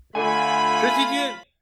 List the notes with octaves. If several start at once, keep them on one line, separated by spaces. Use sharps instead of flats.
D3 A3 F4 G#5 B5